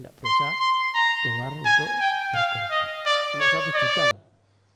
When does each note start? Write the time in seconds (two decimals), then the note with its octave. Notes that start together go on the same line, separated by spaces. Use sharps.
0.25 C6
0.60 C6
0.94 A#5
1.65 G#5
2.00 G5
2.35 F5
2.71 D#5
3.06 D5
3.40 C#5
3.75 D5